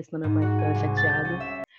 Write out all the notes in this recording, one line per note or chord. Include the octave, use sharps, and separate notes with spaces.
G#2
F#4
G#5
C2
A6
G6
C#4
E5